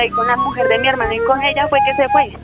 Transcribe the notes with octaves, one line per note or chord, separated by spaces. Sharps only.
D#6
C#6
C5
G#4
A#4
C#4
D#5
G#5
G#5